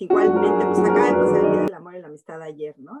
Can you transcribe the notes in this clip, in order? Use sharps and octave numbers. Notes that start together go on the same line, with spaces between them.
D4 F#4
F#3
A#4
D4 G#4
F#3
F#3 F#4
A#4
D4 G#4
F#3 B4
D#3 D5
D#3 D#5